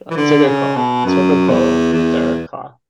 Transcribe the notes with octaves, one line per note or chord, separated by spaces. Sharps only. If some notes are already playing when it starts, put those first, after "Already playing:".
E3
D3
C#3
B2
F#2
E2
E2